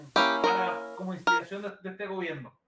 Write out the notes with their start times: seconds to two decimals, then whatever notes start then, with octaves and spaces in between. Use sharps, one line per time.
0.16 A#3 C#4 E4 G4
0.44 A#4
1.27 A#4